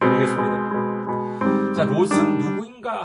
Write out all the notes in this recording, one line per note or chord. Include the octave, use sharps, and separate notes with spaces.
B2 G#3 C4
B2 G#3
B2 G#3
B2 G#3
G#2 D#3 G3 C4
G#2 D#3 G3
G#2 D#3 G3 D4
G3